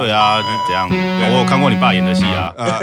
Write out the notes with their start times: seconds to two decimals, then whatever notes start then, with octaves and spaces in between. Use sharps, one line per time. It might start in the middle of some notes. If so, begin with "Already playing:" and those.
0.21 B5
0.91 F#3
2.20 F#2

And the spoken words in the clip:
对啊，是这样子。我有看过你爸演的戏啊，